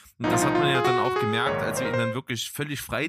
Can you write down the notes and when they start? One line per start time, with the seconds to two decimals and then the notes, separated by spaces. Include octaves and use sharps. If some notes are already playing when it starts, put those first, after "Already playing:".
0.24 C2 A#2 F3 D#4
0.33 F4
0.42 D#4
0.55 F4
0.75 G#4
0.85 F#4
1.05 F#4
1.16 G#4
1.46 A#1 G#2 D#3 C#5
1.77 C5
1.85 A#4
1.94 C5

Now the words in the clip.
Und das hat man ja dann auch gemerkt, als wir ihn dann wirklich völlig frei